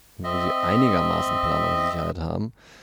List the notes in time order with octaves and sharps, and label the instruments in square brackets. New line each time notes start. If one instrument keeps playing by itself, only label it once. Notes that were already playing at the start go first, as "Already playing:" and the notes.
[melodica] C4 D#5 E5